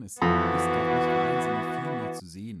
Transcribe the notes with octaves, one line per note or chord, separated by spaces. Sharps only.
F2 E3 B3 F#4